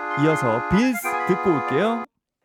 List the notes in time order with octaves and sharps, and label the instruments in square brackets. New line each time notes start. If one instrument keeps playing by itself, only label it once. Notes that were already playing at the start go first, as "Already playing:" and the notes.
Already playing: [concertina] D4 F4 G#4
C6
C6
B5
G#5
F5
B3 F4 G#4 G5
G#5
B5
D5
B4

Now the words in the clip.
이어서 Bills 듣고 올게요.